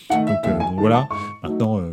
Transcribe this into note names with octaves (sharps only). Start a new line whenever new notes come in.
D#3 A3 D#4 F#5
E5
D#2 E5
G#5
D#3 G#3 A5
A5
G#2 C#6
F#3 A3 D#4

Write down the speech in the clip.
Donc donc voilà. Maintenant